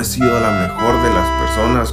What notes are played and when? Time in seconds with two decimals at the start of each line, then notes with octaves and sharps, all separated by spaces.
0.21 E5 F5
0.78 E4 B5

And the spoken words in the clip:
he sido la mejor de las personas